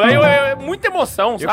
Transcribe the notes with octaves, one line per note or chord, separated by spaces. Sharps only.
A#3
B2
A2
F3